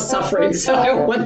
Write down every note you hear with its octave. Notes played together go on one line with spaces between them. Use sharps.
C4
D4
C4
B3
C4
D3